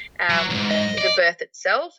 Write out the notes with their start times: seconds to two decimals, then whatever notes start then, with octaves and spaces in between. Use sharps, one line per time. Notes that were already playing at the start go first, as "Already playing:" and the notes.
0.29 F#3
0.50 C2 G#2
0.71 D#5
0.98 D5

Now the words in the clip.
um, the birth itself.